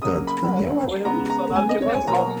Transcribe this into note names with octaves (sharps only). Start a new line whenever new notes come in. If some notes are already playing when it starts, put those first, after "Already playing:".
C#3 F#3 A#3 D#6
B5
C#3 G#3 B3 A#5
A#5
G#5
D#5
C#5
G#5
B2 F#3 A#3 A#5